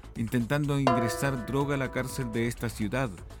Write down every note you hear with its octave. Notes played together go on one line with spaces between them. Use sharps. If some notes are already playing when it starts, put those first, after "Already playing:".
E4 F4 B4 D5